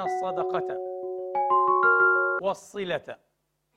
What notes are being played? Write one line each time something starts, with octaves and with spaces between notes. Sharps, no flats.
F#4 F#5
C#5
F#4
F#4
C#5
C#5
F#4
C#5
C#5 G#5
F#4 C6
F#4 C#6
A#4 F6
F#4 F6
C#5